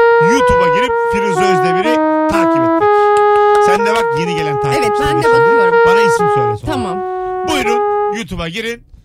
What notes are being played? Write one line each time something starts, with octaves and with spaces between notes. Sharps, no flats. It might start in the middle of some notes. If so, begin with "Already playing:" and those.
Already playing: A#4
B4
A#4
F#4
D#4
E4
G#4
A#4
G#4
A#4
A#4
G#4
F#4
G#4